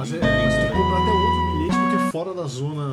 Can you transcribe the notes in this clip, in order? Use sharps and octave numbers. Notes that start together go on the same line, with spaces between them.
G#1 C3 A3 D#5
E2 F#3 B5
F#3 B3 C#5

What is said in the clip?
Mas, É é, lindo, mas tem né? que comprar até outro bilhete porque é fora da zona.